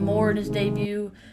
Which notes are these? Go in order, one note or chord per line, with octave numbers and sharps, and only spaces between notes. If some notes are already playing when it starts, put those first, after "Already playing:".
Already playing: G#2 E3 G3
C3 D#3 G#3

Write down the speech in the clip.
more in his debut,